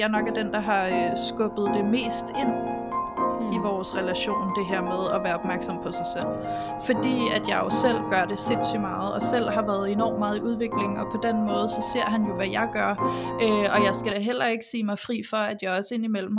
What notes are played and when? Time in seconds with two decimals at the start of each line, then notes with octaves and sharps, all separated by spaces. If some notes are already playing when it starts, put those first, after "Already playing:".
0.14 C2 A#2 F3 A#3 G#5
0.65 G#5
0.90 C2 A#2 F3 A#3 F5
1.66 C2 A#2 F3 A#3 G#5
2.03 F5
2.34 G#5
2.41 C2 A#2 F3 A#3 F5
2.67 G#5
2.92 C6
3.17 F2 F3 A#3 D#4 C6
3.54 A#5
3.92 F2 F3 A#3 D#4 A#5
4.11 A#5
4.25 A#5
4.30 C6
4.49 C6
4.68 F2 F3 A#3 D#4 A#5
4.86 G#5
5.06 D#5
5.24 G#5
5.43 F2 F3 A#3 D#4 G#5
5.68 G#5
5.93 F5
6.19 A#1 G#2 D#3 G#3 D#5
6.44 F5
6.69 G#5
6.94 A#1 G#2 D#3 G#3 A#5
7.19 C6
7.45 A#5
7.70 A#1 G#2 D#3 G#3 G#5
7.81 A#5
7.93 G#5
8.45 A#1 G#2 D#3 G#3 G#5
8.53 F5
8.61 G#5
9.21 A#1 G#2 F3 C4 D#4 F5
9.46 D#5
9.97 A#1 G#2 F3 C4 D#4
10.72 A#1 G#2 F3 C4 D#4 C6
10.97 A#5
11.22 F5
11.47 A#1 G#2 F3 C4 D#4 F5
11.73 G#5
11.81 A#5
11.89 G#5
11.98 C6
12.23 A#1 A#2 F3 C4 A#5
12.60 G#5
12.98 A#1 A#2 F3 C4 C6
13.24 A#5
13.49 C6
13.74 A#1 A#2 F3 C4 C6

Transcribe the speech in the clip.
jeg nok er den, der har øh, skubbet det mest ind mm. i vores relation, det her med at være opmærksom på sig selv. Fordi at jeg jo selv gør det sindssygt meget, og selv har været enormt meget i udvikling, og på den måde, så ser han jo, hvad jeg gør, øh, og jeg skal da heller ikke sige mig fri for, at jeg også indimellem